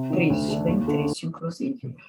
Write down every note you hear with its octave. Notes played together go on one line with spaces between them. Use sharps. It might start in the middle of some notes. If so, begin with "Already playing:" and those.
Already playing: C3
D#3 F#3
D2
D3 A3 D4 A4
D#2
D3 A3